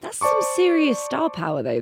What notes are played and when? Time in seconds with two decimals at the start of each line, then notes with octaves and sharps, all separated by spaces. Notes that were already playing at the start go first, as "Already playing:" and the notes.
0.21 C5 D5 A5 C#6 D6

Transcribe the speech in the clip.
That's some serious star power, though.